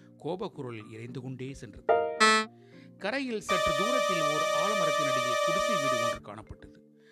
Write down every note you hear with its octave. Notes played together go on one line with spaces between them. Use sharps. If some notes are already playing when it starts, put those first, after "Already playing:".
A#4 D#5 F5
A3
D5 D#5 D6